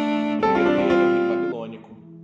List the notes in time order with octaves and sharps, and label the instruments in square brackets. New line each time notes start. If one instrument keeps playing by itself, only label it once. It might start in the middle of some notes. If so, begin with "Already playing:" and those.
Already playing: [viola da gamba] A3 D4
[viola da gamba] G3 C4 [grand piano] A4
[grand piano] F4
D4
F4
F4